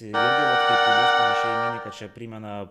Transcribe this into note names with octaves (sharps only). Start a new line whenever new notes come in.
A#4 D5 F#5 G5